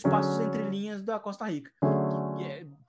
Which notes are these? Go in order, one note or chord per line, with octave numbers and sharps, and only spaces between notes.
D3 F#3 C#4 G#4
D3 F#3 A3 C#4 G#4